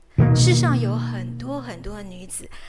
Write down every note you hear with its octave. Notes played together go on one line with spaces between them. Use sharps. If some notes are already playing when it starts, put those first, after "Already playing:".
B2 D#3 A#3